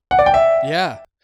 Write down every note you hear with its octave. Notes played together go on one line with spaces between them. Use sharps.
F#5
D5
G5
E5